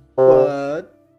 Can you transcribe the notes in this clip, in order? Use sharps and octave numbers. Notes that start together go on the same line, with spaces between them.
C3